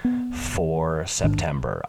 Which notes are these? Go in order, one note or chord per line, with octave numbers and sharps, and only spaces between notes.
B3
A1 G#2 D#3 D4